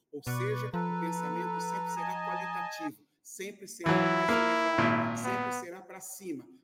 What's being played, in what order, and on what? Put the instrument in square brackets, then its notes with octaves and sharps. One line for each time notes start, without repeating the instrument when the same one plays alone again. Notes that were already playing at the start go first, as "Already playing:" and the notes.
[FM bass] B2 [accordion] B4 D5 C#6
[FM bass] F3 [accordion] A4 B4 [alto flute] A#5
[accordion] D#5 G#5 A5
[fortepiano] E3 F#3 [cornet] E4
[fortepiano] A#3 A#4
G#1 A#2
[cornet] B3